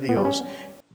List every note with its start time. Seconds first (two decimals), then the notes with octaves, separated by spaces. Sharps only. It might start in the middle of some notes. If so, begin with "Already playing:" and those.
0.09 B3
0.17 G3
0.25 C#4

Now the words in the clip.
Dios,